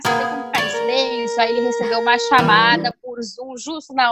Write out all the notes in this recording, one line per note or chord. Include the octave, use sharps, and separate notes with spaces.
A#3 B3 G#4
C#5 D5
A#4
E3 G3